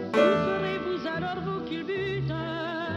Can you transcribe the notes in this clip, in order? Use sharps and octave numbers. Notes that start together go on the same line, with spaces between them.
A3 D4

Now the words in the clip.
Où ferez-vous alors vos culbutes?